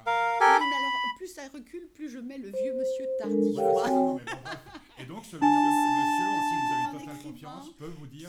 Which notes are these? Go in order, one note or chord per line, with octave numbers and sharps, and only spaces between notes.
A#4 F5
G4 A4 A#4 G#5
B5
C5
G#3 D4 A4 A#4
G4 A4 A#4 C#5 F5 G5
C4 F#4 C#5 G5 G#5
D4 G#5 A5